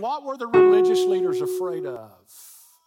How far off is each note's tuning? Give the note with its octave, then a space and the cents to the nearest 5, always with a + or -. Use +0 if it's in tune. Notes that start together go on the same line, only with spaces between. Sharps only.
F#4 -10